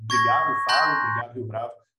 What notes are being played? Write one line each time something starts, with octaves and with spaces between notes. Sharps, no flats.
C#6 G#6 A#6
G#5 A#5 C6 F#6 G6 A#6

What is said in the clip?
Obrigado, Fábio, obrigado, Rio Bravo,